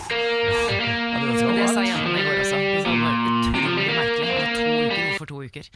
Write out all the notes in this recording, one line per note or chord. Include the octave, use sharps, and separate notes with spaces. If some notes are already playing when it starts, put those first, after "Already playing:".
A#3
G3
A#3
D#3
F3
G3
A#2
C3
F3
G3
A#3
A#3
C4
A#3
G3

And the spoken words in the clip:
Ja, dette skal Og det hardt sa jentene i går også. De sa det var utrolig merkelig. Altså to uker, hvorfor to uker?